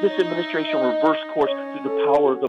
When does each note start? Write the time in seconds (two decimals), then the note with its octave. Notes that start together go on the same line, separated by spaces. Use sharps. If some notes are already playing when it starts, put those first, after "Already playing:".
Already playing: D#4
0.10 C#5
0.19 D#5
0.30 E5
0.68 D#5
1.38 D#5
1.47 C#4 C#5
1.86 A4
2.25 F#4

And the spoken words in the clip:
this administration reverse course through the power of the